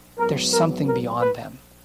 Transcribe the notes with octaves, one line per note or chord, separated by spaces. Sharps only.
G#2 F#3 B3 A#4
A#4
A#4
B4